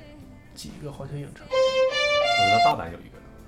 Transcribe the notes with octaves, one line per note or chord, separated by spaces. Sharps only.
C5
D5
F5